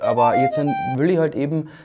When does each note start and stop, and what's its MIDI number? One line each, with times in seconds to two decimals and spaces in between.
0.02 0.13 75
0.16 0.30 81
0.31 0.49 77
0.51 0.61 75
0.66 0.93 79